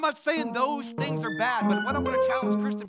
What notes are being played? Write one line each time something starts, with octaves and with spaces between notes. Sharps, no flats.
A#3
D#3
A6
C#6
G#3
F#6
F2
C5
D6
G#3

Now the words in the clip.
not saying those things are bad, but what I want to challenge Christian